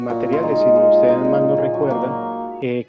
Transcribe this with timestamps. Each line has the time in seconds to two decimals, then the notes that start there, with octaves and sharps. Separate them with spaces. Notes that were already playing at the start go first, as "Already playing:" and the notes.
Already playing: F#4
0.10 A#2
0.26 A#2
0.33 F4
0.43 G#3 D#4
0.59 G#3
0.76 G#3
0.92 A#2
1.08 G#3 D#4
1.25 A#2
1.41 A#2
1.57 A#2
1.74 F#3
1.90 A#3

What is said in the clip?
materiales, si ustedes más no recuerdan, eh,